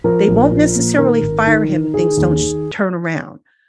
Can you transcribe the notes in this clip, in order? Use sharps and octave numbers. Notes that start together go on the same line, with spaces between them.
F3 A#4
A#1
F3
A#2
D#3 A#4
G#1
D#3
D#3
D#3 G#4
D#2
D#3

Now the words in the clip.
they won't necessarily fire him if things don't sh- turn around.